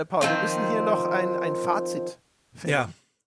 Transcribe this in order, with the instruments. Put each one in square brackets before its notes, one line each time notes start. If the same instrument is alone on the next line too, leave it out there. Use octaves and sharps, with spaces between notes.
[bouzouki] D#3 F3 C4